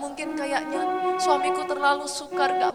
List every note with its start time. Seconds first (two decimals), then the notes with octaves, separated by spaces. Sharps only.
0.21 D#4
0.75 F#4
2.32 F#4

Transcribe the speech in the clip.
mungkin kayaknya Suamiku terlalu sukar, nggak